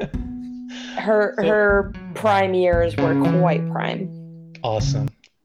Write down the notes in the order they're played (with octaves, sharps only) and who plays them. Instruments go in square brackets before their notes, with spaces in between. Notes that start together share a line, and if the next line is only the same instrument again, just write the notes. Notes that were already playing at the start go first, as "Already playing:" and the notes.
[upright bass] B3
G#3
G#3
F#3
G#2
G#2
C#3
E3
C#3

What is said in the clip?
her So- her prime years were quite prime. Awesome.